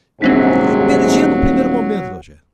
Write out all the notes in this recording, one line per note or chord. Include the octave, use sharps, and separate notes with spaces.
D#1 G#2 C3 F#3 C4 D4 B6